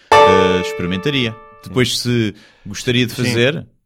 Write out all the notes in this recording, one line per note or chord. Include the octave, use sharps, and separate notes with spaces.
A4 D5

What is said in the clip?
eh, experimentaria. Depois, se gostaria de fazer,